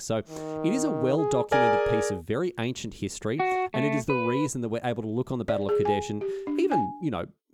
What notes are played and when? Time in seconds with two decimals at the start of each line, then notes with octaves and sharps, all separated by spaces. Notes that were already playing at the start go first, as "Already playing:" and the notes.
0.30 D#3
1.18 G#4
1.52 G#4 A#4 D5 G#5
3.40 F#4
3.74 A3
4.10 B4
5.48 D5
5.69 G#4
5.85 G#5
6.21 G4
6.47 D4
6.72 G#5